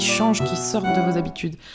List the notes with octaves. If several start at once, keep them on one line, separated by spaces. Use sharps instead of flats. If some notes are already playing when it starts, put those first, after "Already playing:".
Already playing: A#2 G3
D5
B2 E5
G3 C#4 E4 F#5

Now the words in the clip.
change, qui sorte de vos habitudes.